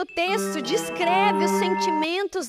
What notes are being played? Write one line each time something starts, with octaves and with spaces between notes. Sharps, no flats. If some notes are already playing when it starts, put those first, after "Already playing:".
E7
G3 E6
A#6
E3 G7
E7
G3 A#5
E6
C7
A6
A#5